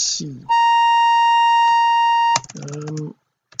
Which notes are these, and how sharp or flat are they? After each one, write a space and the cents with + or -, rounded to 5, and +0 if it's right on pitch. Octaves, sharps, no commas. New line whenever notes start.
A#5 +0